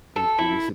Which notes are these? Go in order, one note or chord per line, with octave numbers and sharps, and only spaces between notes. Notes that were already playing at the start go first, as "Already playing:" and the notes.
A4
E4